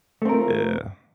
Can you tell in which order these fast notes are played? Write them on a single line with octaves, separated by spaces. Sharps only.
A3 C4 A#4 F4